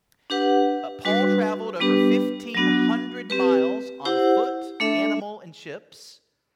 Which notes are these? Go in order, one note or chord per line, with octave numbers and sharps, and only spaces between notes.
D4 G4 B4 F#5
G3 D4 F#4 B4
G3 B3 D4 G4 B4
F#3 B3 D4 F#4
C4 G4 B4
E4 G4 C5 F#5
A3 D4 A4 E5